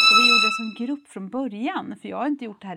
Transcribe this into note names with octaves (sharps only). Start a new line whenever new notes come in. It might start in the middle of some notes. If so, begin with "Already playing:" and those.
Already playing: E6